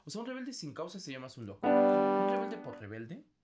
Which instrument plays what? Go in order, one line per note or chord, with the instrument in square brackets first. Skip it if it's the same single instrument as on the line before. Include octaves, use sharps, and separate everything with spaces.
[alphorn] G3 [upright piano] B3 D4